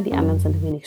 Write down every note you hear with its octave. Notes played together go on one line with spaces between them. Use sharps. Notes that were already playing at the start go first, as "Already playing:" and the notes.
F#2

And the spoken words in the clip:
die anderen sind ein wenig